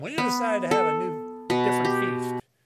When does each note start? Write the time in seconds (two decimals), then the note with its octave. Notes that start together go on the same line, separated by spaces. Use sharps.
0.18 B3
0.71 A4
1.50 B2
1.85 G4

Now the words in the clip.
When he decided to have a new, different feast,